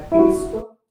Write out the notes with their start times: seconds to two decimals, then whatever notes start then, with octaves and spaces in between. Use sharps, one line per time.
0.12 E4
0.19 F#4